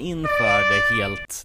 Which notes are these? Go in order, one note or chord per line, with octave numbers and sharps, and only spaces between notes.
D5